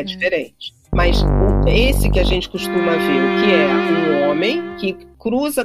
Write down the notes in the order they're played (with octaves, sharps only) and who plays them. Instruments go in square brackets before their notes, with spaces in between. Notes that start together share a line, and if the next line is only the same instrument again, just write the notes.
[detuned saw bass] G1
[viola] G3 F4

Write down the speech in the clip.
Uhum. diferente. Mas o- esse que a gente costuma ver, o que é um homem que cruza